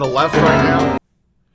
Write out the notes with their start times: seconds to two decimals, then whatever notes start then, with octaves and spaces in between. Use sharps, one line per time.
0.04 D5
0.17 E4 F4 D#5
0.33 C#2 D3 D#3 G#3 A#3 B3
0.46 F#2 C#3 A3 E5
0.59 C3 C5
0.79 A#3 D4 G#4